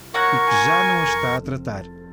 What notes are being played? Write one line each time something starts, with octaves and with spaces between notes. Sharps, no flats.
F#4 A#4 C#5 F#5 C#6
G#5